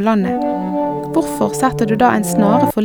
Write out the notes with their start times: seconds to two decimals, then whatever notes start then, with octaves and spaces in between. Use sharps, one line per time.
0.20 B3
0.36 D4
0.52 F#3
0.68 D4
0.85 D3
1.02 D3
1.18 D4
1.34 D3
1.51 D3
1.66 D3
1.83 F#3
1.98 F#3
2.15 F3
2.32 D4
2.48 A#2